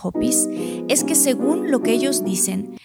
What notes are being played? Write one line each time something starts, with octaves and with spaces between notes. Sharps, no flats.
G3 B3 D#4 G4
F3 G#3 B3
D#3 G3 A#3 C#4
G3 B3 D4 F4 G#4
D#3 F#3 A3 D4 F#4
B2 G3 A#3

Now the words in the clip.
Hopis es que según lo que ellos dicen,